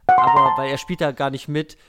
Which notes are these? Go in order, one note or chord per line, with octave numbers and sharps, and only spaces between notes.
F#5
C6
A#5
C6
A5